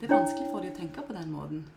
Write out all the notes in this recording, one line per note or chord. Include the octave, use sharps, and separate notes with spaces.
D4 E4 C#5 G5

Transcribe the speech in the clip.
det er vanskelig for dem å tenke på den måten.